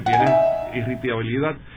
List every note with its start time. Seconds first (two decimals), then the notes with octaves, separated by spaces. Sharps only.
0.06 F#5
0.13 G#5
0.20 D#4
0.27 E5